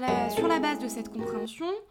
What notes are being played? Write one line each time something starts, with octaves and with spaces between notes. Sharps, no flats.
F#2 G#3
C4 E4 G#4 A4
F#4 G4 A#4